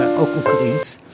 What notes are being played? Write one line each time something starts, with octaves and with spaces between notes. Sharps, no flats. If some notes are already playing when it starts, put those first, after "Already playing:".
Already playing: D4 F4
A4 C5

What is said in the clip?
eh, ook Oekraïens.